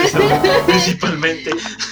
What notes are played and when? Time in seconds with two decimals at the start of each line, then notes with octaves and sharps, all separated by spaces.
0.13 E1 D2 D3
0.31 F#5
0.49 C#5
0.68 B4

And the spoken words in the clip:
Principalmente.